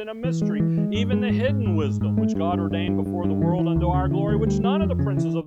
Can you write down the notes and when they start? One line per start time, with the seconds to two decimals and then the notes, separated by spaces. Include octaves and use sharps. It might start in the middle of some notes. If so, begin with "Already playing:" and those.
0.24 E3
0.42 G#3
0.60 E3
0.77 G#3
0.95 G2
1.12 G#3
1.30 G#2
1.48 G#2
1.66 G#2
1.83 G#2
2.01 G#2
2.17 A3
2.35 G2
2.53 G2
2.71 G2
2.88 G2
3.06 G2
3.24 G2
3.42 E3
3.59 E3
3.76 D2
3.94 C#3
4.11 E3
4.29 D2
4.47 G3
4.64 G3
4.82 F2
4.99 C#3
5.17 E3